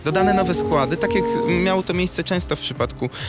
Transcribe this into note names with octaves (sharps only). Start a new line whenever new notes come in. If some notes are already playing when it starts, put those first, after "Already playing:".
C#3 A#3 F#4
G#4
C#3 A#3 A#4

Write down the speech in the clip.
Dodane nowe składy, tak jak miało to miejsce często w przypadku